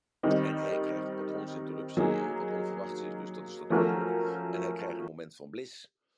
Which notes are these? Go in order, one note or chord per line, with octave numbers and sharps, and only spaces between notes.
D#3 G3 C4 D#4
F#3 A#3 D#4 G#4
F3 A3 C#4 F#4 A#4